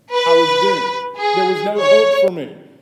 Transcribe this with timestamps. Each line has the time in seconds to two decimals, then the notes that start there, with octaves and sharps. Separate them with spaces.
0.15 B4
1.17 G#4
1.81 C#5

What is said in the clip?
I was doomed. There was no hope for me.